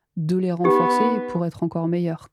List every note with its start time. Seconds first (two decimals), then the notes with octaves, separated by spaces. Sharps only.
0.64 B3 D#4 G4